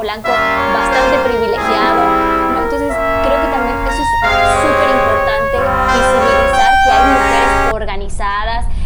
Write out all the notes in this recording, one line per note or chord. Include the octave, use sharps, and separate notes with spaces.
G3 A#3 C#4 F4 E5
C#5
C5
A#4
G3 C4 E4 G#4
G#4
A#4
A#3 C#4 F4 E5
F5
A#5
G#3 C4 G4 F5
C#5
G3 C4 F4
C5
C#5
G5
G#3 C#4 G4
A#5